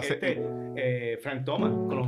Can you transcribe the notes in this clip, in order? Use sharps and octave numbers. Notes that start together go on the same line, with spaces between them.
B2 B3 E4 A4
A2 F#3 A3